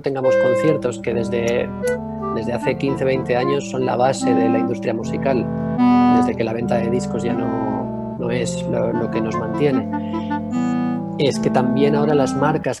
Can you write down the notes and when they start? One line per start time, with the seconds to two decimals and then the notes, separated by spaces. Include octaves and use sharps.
0.24 A2 G3 C5
1.03 E2 B2 G3
1.83 E2 D3 A3 B4
2.22 G4
2.61 E2 D3 F3 A3 D4
2.87 E4
3.15 E4
3.41 A2 G3 F4
3.80 E4
4.19 A2 G3 C4
4.98 F2 C3 E3 A3
5.77 E2 B2 G3 B3
6.57 E2 D3 G3
7.25 B3
7.35 C2 B2 A3 C4
8.14 D2 C3 F3
8.93 F2 D3 F3 A3 D4
9.13 E4
9.33 F4
9.53 E4
9.71 G2 F3 A3 C4
9.92 D4
10.11 E4
10.31 D4
10.50 A2 E3 G3 B3
11.30 C2 C3 E3 A3
12.09 F2 E3 G3 C4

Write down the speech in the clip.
tengamos conciertos, que desde, desde hace 15, 20 años son la base de la industria musical, desde que la venta de discos ya no, no es lo, que nos mantiene. Es que también ahora las marcas,